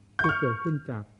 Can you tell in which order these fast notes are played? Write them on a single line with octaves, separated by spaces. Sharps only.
G6 C#6 F6